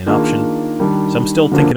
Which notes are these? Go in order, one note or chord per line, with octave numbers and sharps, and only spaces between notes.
D#3 A#3 D4 F4 G#4
D#3 G3 D4
D3 F3 A#3 D4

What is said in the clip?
an option. So I'm still thinking